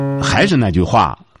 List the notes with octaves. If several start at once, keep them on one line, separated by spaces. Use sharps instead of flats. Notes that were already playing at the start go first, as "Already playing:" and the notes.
Already playing: C#3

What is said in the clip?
还是那句话。